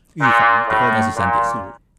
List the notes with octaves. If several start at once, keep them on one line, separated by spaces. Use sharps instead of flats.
A#2
A2
A#2